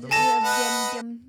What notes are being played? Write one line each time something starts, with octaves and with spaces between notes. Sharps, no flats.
A4 G#5 A5 A#6
B4 D#5 F#5